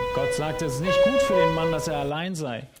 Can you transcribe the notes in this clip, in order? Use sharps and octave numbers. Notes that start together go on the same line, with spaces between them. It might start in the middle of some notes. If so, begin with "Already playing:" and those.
Already playing: B4
C#5
B4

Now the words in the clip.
Gott sagte, es ist nicht gut für den Mann, dass er allein sei.